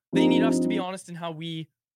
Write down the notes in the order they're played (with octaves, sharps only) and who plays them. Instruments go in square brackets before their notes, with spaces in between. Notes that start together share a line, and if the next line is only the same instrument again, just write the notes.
[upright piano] G2 F3 C4 D#4